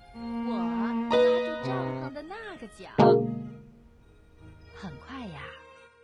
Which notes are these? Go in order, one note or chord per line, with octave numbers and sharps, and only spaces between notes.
A#3
B4 D#5 A#5
C3
B2 D3 G#3 A#3